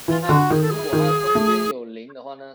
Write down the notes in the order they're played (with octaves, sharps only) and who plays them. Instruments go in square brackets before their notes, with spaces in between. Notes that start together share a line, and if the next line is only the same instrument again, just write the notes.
[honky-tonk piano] E3 [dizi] F4
[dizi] F4
[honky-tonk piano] D3 [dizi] F#4
[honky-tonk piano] D#3 [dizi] G#4
[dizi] A4
G#4
[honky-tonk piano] D#3
A3